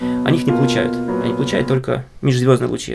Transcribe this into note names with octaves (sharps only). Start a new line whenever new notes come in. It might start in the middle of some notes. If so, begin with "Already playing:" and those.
Already playing: B2 F#3 B3
B2 A#3 F4
A#2 F#3 B3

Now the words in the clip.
они их не получают. Они получают только межзвездные лучи.